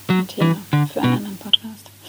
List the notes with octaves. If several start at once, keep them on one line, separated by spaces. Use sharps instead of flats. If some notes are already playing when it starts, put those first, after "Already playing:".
F#3
E3
D3
B2